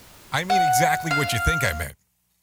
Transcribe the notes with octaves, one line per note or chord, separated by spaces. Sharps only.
F#5
F5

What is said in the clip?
I mean exactly what you think I meant.